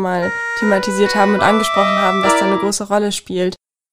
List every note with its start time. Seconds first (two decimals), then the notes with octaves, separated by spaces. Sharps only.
0.22 A#4
0.62 B4
1.05 F#4
1.39 E5 D6
1.75 D#5
2.23 E4 A#4 D5 A#5